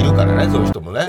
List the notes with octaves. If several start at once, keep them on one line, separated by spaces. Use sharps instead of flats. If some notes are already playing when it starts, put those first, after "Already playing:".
Already playing: G1 G2 E3
G1